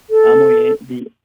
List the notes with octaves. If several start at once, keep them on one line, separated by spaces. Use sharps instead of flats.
A4